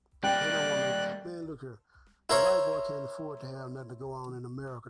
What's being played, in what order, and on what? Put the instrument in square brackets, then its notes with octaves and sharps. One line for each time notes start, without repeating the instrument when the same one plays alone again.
[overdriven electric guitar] G3 A#3 [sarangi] D5 [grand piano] G5 [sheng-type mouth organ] F#6
[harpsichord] E4 A#4 C5 C#5